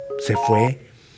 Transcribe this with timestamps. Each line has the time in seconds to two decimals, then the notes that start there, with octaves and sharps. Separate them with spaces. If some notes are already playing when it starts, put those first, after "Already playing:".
Already playing: C#5
0.10 G#4
0.35 F5 A#5
0.43 G#5
0.52 A#5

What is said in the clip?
se fue